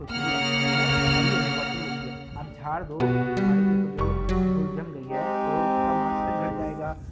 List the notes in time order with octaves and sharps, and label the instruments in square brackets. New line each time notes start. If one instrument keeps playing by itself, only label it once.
[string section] C#3 A#3 F#5 F6
[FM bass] B2 [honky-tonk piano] B3 F#4
[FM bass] G3
[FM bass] F1 [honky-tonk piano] G3 C#6
[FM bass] F#3
[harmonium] G#3 C4 D#4 G4